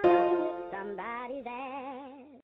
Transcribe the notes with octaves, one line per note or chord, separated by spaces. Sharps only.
F4 A4 C5 D#5